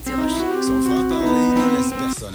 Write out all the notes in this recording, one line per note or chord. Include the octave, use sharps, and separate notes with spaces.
C4
D#4
E4
F#4
C4 G4
F#4
E4
B3 D#4
D#4
C4
C4